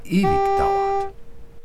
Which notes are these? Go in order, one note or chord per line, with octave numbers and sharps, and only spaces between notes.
G4